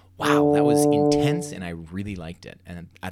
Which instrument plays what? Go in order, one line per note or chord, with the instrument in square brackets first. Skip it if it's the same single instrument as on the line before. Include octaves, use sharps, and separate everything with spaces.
[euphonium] D3